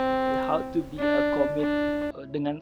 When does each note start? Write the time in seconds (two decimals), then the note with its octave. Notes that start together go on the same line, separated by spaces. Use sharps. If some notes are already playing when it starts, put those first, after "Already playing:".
Already playing: C4
0.99 D4
1.60 D4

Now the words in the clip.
how to be a commit dengan